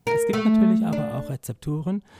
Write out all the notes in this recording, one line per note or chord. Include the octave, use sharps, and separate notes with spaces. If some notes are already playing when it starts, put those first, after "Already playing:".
A#4
A3
D4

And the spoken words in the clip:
Es gibt natürlich aber auch Rezepturen,